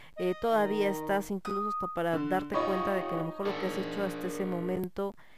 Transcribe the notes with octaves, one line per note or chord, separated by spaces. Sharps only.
D#5
D#3
D#6
D3
D#4 F4 G4 C#5 D#5
D4 G#4 A#4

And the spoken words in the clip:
eh, todavía estás incluso hasta para darte cuenta de que a lo mejor lo que has hecho hasta ese momento